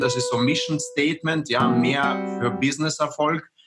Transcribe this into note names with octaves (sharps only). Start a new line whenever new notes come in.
B4
E3 F#3 A#3
G3 C4 F#4 F#5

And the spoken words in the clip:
Das ist so Mission Statement, ja, mehr für Business-Erfolg,